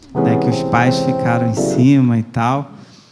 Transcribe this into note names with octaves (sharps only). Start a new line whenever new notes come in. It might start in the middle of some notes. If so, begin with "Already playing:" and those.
C3 E3 G#3 B3 C#4
C4
C3 E3 G#3 C4 C#4
C#3 F#3 G3 B3 E4 A4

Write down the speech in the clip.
né, que os pais ficaram em cima e tal.